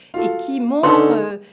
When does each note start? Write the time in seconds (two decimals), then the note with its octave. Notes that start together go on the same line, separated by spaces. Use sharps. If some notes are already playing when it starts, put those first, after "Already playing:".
0.14 F4 F#4 A4 F5
0.83 D3 C#4 D#4 A4 B4 A5 C6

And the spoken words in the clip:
et qui montre, euh,